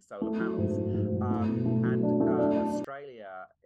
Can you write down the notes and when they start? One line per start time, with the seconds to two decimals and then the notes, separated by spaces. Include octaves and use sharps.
0.21 A3
0.40 F#3
0.58 G#2
0.76 A3
0.94 G#2
1.12 G#2
1.31 A3
1.49 B2
1.66 A3
1.84 F#3
2.03 D4
2.20 A3
2.38 D4
2.57 D4